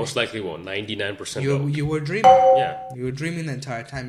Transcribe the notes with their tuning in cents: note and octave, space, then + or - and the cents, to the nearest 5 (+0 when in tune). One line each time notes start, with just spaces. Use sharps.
C5 +20 F#5 +45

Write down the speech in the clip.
most likely won't. Ninety nine percent. You you were dreaming. Yeah, You were dreaming the entire time.